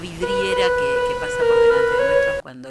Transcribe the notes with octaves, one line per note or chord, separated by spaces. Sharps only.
B4
B4
B4
A#4
B4
C#5